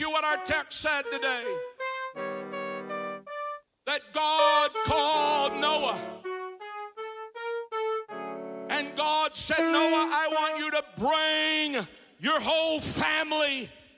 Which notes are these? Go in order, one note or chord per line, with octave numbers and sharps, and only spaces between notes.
F#4
A#4
B4
C5
D#3 G3 B3 C#5
C#5
D5
D5
D5
A4
A2 F#3 A3 G#4
F4
F#4
G#4
A4
A#4
A4
D3 F#3 A3 C#4 G#4
E4
D#4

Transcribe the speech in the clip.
you what our text said today that God called Noah. And God said, Noah, I want you to bring your whole family